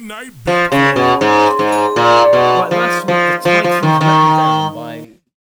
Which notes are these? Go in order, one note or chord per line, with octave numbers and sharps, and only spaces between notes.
F3
C#3
B2
G#2
G#2
A#2
B2
F3
F3
F3
F3
D#3
D#3